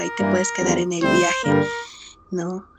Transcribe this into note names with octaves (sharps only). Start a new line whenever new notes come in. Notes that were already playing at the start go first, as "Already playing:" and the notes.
Already playing: A#4
G2 E3 G3 A#3
E2 D3 G3 C4
D2 C3 G3 C4 C5
G2 D3 G3 A#3 A#4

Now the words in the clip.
ahí, te puedes quedar en el viaje, ¿no?